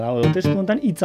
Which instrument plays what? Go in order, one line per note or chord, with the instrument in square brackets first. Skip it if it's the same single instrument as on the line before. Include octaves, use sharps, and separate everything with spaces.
[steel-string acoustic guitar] D#3
D3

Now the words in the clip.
da, edo testu honetan hitz